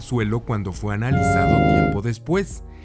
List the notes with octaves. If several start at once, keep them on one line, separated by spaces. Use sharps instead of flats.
G#1 F#2 C#3 F3 G3 F5
G#1 D#2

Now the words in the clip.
suelo cuando fue analizado tiempo después.